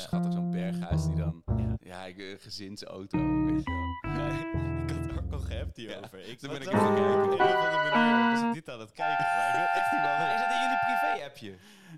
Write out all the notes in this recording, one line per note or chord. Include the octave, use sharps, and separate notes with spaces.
F3
E2 D#3 E3
C2 F#2 A#2 A3
A#1 C#3 F3 D#4
E2 C4 B5
G1 B2 D3 E4
E2 B2 D3
C2 F2
G#2 G3 G#3 G4 A4
F#4 G4 D#5 B5 F#6
A#3
F5 G5 A5